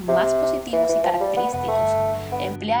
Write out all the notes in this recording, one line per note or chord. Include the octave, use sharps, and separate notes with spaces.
C3
E3
E3
F3
G3
B3
B3
A3
B3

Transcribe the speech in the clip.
más positivos y característicos. Emplea